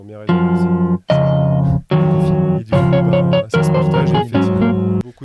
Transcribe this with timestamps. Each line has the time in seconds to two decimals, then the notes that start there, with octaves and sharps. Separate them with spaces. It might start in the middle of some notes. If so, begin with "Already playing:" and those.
0.29 F#2 F3
1.10 F2 C#3 D#5
1.91 F2 D#3 F#3
2.72 F2 C#3 F3 C#5
2.93 C#5
3.13 C#5
3.33 C#5
3.54 F2 D#3 F#3 A#4
3.74 C5
3.94 A#4
4.14 G#4
4.34 G#2 F#3 C#4
4.61 A#3